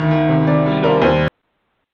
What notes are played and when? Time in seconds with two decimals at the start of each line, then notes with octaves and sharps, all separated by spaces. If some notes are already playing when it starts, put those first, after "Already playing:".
Already playing: D2 D#3
0.11 D#3
0.29 C3
0.47 C3 D5
0.66 G3
0.83 G3 A#4
1.02 D#2 C5